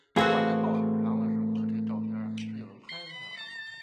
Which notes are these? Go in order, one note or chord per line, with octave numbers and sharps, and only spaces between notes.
A2 E3 A#3 C4 F#4 G#4